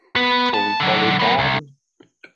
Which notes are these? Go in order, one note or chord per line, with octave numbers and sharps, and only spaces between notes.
B3 B4
A5
D3 F#3
B3 A#4
C2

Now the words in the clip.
Covers do Paulo Ricardo.